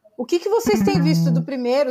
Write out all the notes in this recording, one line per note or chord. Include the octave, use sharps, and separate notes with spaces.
B3
A3
G3
D4
E3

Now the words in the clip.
o que, que vocês têm visto do primeiro?